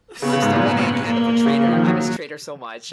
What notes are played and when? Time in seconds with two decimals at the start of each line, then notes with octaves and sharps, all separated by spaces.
0.22 C#3 B3
0.32 C#3
0.43 G#2
0.53 A#2
1.04 A#3
1.46 C#3
1.67 F3
1.73 D#3
1.77 F3
1.87 F#3